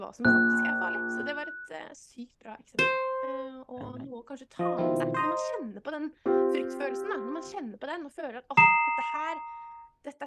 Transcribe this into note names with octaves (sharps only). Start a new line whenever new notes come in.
A#1 F#6
C5
F3 D#5
B2 D#3 F3 C4 E4 F4
C5 D#5 A#5
C4 F4 G4
A#5 D#6 C7 E7